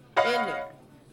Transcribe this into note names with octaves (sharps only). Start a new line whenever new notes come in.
C#5 D#5 F5 F#5 B5